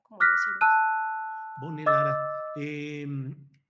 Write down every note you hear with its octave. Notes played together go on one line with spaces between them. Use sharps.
D6 F6 F#6 A#6 B6
A5 E6 F#6 D#7
D#5 D6 E6 A6